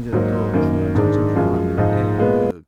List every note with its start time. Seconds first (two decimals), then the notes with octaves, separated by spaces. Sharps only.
0.13 G#2 F#3 A#3 D#4
0.53 F#2 D#3 A#3 D#4
0.95 G#2 D#3 G#3 D4
1.36 F#2 F3 G#3
1.77 G#2 F3 G#3 D#4
2.18 A#2 G#3 B3